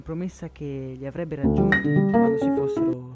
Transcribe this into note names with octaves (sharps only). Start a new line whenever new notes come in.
D2
G3
A#6
D3
G3
A#3
A4
C#4
G#4
E4